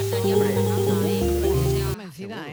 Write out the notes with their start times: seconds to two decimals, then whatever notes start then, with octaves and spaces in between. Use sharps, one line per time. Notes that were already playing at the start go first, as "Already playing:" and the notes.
Already playing: G#2 G4
0.13 A#4
0.24 G3 G4
0.35 G#4
0.56 G#2 A#4
0.66 G#4
0.77 G4
0.87 G3 G#4
1.22 D2 F4
1.44 G4
1.54 C3 D#3
1.66 G4